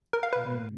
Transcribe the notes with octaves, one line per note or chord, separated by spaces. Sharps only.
A#4
F5
B4